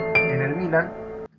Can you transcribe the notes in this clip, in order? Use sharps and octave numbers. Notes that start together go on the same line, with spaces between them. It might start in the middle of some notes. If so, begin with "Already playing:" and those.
Already playing: A3 C7
D7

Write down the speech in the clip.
en el Milan